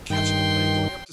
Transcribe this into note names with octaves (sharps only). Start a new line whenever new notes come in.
G2 D#3 G5 C6